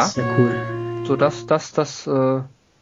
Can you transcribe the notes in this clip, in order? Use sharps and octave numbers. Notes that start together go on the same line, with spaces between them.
A#2 F#4 C#5
F4